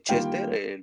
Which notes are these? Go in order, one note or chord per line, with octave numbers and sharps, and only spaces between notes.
D#3 G3 A#3 F4 G5